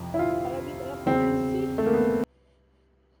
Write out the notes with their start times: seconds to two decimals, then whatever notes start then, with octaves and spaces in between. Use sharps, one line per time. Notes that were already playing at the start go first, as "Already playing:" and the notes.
Already playing: F2 C3 F3
0.14 E4
0.19 F4
1.06 E2 C#3 F#3 C4
1.78 A3
1.86 A#3
1.93 B3